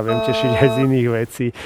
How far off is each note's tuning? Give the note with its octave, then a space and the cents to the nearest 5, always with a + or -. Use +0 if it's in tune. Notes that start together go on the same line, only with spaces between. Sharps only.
A3 +10 D#6 +40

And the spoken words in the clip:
viem tešiť aj z iných vecí.